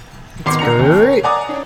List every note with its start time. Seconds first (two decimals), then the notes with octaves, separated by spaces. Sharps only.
0.46 G#1 D#3 B3 C6 D6 C7
0.59 D3 A#5 C#7 F7
0.79 D#2 B2
0.99 A#4 C#5
1.23 D5 F#5 G#5 A#5 D6 D#6
1.48 C#4 D4